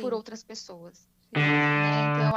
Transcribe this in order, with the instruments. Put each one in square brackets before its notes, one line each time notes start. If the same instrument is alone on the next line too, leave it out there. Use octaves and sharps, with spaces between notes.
[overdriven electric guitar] D3